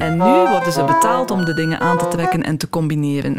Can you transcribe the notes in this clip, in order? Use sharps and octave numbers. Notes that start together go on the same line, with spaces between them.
F5
F#3
G5
C5
C#3
E4
F3
B2
F#6
B4
F3
F#4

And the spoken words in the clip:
En nu worden ze betaald om de dingen aan te trekken en te combineren.